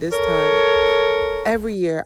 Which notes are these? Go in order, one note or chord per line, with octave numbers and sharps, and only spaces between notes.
A4 A#4 C#5